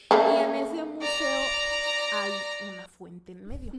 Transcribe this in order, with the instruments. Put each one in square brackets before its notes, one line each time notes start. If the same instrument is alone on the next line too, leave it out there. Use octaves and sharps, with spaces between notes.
[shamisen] C#3 A3 A#3
[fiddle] D5 A#5